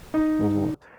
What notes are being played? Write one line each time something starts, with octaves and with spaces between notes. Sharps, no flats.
D#4